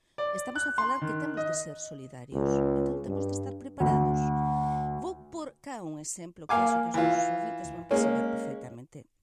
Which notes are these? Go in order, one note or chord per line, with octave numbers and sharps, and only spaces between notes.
D5
F#6
C6
D#3
D#5
C#2
G2
D2
A#3 F5 G#5 D6
E3 F4
G#3 A#3 C#4